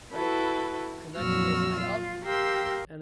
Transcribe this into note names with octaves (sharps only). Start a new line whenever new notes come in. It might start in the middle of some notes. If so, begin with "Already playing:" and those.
E4 F#4 A4 B4
F2 A#2 F#3 F#4 E6 F6
F4
G4 A#4 F5 G5 C6 E6